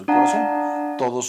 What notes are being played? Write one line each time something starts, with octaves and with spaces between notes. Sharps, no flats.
D4 D5 F5 F#5 A5 A#5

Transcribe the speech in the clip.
el corazón. Todos